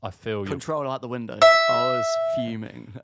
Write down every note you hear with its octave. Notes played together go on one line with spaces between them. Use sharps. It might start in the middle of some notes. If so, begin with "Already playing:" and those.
E5